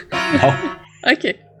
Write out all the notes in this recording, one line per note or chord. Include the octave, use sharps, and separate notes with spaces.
F#3 E4 F4